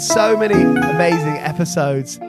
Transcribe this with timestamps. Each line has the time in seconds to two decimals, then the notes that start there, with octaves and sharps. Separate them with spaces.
0.10 E4 E5
0.53 E2 C#3 E3 G#4 G#5
0.76 F#5
0.82 G#4 G#5
1.12 A4 A5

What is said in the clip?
so many amazing episodes